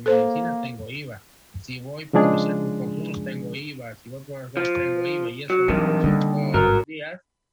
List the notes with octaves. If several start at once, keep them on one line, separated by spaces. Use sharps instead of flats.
A#3 A4 C5
C#3 F3 G#3 D4 G#4
F3
F#3
G2 C3 D#3 E3 F#3
D#2 D3 G3
G#1 G2 F#3 A#4